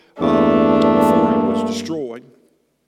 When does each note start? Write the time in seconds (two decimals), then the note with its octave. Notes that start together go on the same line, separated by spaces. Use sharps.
0.21 E2 G2 A3 A#3 D4